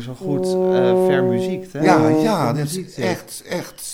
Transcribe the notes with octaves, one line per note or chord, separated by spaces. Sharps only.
F#3
D#3